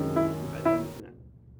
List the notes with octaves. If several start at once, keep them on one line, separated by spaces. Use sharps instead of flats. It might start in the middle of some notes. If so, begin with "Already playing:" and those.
Already playing: F#2 D#3 G#3
E4
E4